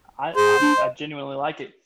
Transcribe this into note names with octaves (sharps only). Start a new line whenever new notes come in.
G#4 C5
D4
D#5